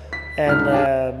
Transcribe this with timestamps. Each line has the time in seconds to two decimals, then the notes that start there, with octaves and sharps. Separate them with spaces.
0.13 B6
0.46 D#1 G#2 C#3 F6
0.72 D4 G4 G#4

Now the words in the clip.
En